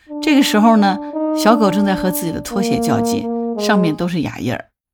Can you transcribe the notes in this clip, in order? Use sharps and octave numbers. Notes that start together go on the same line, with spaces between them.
D4
D4
D#4
D4
A#3
A#3
G#3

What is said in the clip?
这个时候呢？小狗正在和自己的拖鞋较劲，上面都是牙印儿。